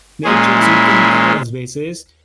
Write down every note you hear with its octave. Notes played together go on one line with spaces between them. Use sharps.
A#2 G#3 C#4 G#4
E4